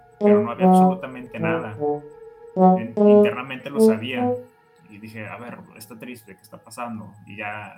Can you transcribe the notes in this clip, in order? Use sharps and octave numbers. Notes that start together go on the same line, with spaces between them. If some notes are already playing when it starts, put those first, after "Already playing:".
G#3
F#3
E3
D3
F#3
G#3
A3
B3